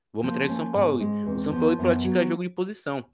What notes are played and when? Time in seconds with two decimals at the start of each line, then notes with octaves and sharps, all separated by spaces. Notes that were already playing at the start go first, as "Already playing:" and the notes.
0.23 F3 A#3
0.41 B3
0.49 A#3 C#4
0.74 G#2 B3
1.00 G#3
1.26 E2 C4
1.52 F3 B3
1.79 F#2 B3
2.04 F#3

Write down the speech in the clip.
Vamos atrás do São Paulo. O São Paulo pratica jogo de posição.